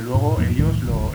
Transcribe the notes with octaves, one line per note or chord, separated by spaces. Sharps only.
G2 A#2
E2 G#2 F3 A#3
C#2 A2 D#3
D#1 G#1 D2